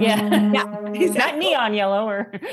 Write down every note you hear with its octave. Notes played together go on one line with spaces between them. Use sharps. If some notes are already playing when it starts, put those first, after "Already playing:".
Already playing: G#3